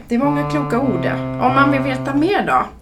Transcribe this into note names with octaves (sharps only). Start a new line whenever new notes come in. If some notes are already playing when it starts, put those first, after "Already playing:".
D3
C3
C3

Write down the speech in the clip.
Det är många kloka ord. Om man vill veta mer då?